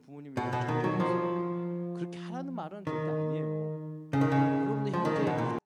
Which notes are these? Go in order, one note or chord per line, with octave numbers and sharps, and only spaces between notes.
B2
B2
D#3
F#3
F3
D#3
C#3
D#3
C#3
F3
D#3
C#3
B2
A#2